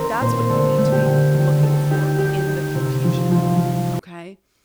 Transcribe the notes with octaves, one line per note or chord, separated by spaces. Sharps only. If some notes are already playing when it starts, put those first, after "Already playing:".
Already playing: D#3 C4 A#4
A#2 C5
D3 A4
A3
G4
D3
D#3 A4
D#3 A4
D#4 G4
D#4 G4
D#4
C3
F3
F3
F3